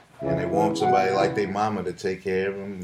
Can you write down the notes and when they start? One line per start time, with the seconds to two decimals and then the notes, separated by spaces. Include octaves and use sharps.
0.20 C#2 C#3 E3 E5
0.51 E2 E3 B3
0.81 B2 G#3 B3 F#5
1.13 C#2 C#3 E3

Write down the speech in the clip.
and they want somebody like their mama to take care of them.